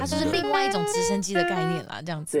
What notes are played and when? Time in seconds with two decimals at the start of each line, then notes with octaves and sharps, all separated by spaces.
0.12 D#4
0.33 F4
0.43 G#4
0.53 G4
0.73 G#4
0.94 A#4
1.35 F4
1.56 F#4